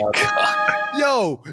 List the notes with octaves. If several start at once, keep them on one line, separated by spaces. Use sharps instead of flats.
D#5 G#5